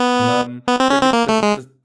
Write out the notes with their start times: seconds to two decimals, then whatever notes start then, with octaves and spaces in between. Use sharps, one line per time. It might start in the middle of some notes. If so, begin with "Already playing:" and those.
Already playing: B3
0.68 B3
0.80 C4
0.90 C#4
1.02 C4
1.13 A#3
1.29 A3
1.43 G#3